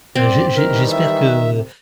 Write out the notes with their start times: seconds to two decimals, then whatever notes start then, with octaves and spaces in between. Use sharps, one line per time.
0.15 F#2 C4 D5
0.56 D#3 E3 G3 A#4
0.91 E5
1.38 C3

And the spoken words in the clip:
J'espère que